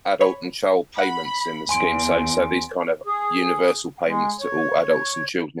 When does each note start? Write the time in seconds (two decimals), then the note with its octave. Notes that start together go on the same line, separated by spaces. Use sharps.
0.21 C#5 B5
0.99 F#5 B5
1.69 E2 G#5 C6 D7
3.06 G#4
4.07 G#3
4.41 C#5